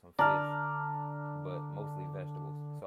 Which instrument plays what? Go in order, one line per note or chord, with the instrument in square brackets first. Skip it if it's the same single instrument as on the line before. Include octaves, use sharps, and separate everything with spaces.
[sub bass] D3 [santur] D4 [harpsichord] D5 [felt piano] A#5 F6